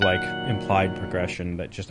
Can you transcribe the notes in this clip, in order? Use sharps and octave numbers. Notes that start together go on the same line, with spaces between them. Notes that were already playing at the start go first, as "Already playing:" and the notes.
A#2 D#3 F#3 F#5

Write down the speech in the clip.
like implied progression that just